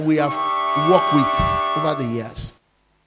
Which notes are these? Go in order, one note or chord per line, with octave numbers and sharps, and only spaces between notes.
D4 G4 E5 C#6